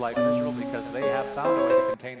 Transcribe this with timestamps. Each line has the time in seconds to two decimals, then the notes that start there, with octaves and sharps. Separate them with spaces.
0.16 B2 D5
0.60 C#4
1.02 G#3 C#5
1.45 E4 C5
1.58 C#5
1.70 C5